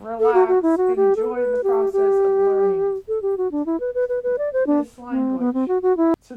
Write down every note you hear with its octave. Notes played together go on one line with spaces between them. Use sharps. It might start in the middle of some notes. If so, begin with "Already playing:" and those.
A4
F#4
F#4
E4
F#4
G4
A4
B4
G4
G4
A4
G4
F#4
D4
E4
B4
B4
B4
B4
D5
C5
D4
C4
B3
C4
F#4
F#4
E4